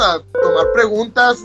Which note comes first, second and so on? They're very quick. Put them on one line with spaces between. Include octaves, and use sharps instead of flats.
B4 C5 A4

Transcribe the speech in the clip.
a tomar preguntas